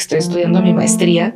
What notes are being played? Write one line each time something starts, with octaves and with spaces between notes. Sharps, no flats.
F3
A3
A3
A#3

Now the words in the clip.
estoy estudiando mi maestría